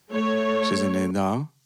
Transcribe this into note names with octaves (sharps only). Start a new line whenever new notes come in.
A3 A4 C#5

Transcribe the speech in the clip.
שזה נהדר,